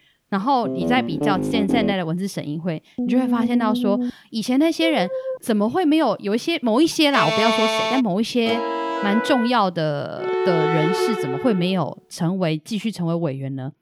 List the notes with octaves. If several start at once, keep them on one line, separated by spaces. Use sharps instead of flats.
C3
E2
A#2
D1
D3
G#1
F#2
F1
E2
B3
C5
A3 C#6
A#3 C#4 E4
B4
F#4 A4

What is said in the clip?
然后你再比较现现在的文字审议会，你就会发现到说，以前那些人怎么会没有有一些某一些啦，我不要说谁，但某一些蛮重要的的人士，怎么会没有成为继续成为委员呢？